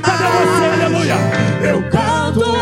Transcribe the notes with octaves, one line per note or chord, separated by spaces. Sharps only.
F#3 F#4 A#4
C2 G3 C4 E5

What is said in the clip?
Cadê você, aleluia? Eu canto